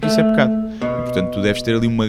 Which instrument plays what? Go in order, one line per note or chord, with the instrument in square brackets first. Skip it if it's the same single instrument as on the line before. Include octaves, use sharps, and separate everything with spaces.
[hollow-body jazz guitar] A3
B2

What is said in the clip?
que isso é pecado. E portanto tu deves ter ali uma